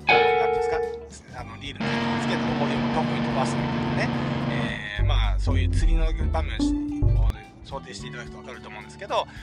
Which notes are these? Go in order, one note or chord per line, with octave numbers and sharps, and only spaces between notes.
A4 A#4 C5 C#5 F#5 G#5
C#2 A#3
G1
F2
D#1
D#2
D4
G1 B2